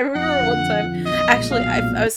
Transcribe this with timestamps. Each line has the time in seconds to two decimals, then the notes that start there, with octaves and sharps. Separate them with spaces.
0.15 F2 F#5
0.38 D3 F3
0.61 F2
0.83 D3 F3
1.05 B1 D#5
1.29 A#2 G#3
1.51 B1 F5
1.74 A#2 G#3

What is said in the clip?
remember one time. Actually, I, I was